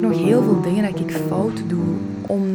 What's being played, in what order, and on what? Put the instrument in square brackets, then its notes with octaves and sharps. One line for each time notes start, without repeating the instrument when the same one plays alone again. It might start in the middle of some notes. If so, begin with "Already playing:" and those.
Already playing: [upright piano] F3
E3
D3
G3
F#3
E3
D#3
A2
G2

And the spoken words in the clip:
nog heel veel dingen dat ik fout doe om